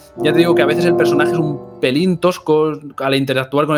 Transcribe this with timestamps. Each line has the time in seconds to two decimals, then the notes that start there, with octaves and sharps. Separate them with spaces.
0.18 F2 B2 G3 F4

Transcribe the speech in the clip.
Ya te digo que a veces el personaje es un pelín tosco al interactuar con